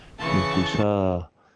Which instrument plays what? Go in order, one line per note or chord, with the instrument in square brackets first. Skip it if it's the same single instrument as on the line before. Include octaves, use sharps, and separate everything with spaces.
[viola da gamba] C#3 E3 [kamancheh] A5 C#6